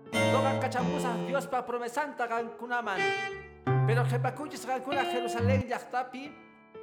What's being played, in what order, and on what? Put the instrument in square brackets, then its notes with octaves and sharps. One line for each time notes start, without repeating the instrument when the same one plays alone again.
[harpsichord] A2 D#4 F5
F2
[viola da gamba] G4
[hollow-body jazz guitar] C3 G4
[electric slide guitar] F4
G2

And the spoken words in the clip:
noga kachamusas Diospa promesanta gankunaman, pero jepakuchis gankuna Jerusalén llachtapi,